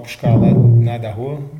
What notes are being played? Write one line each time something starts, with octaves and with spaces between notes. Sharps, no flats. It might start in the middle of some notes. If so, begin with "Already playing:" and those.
A#2
F#3
B2
A#2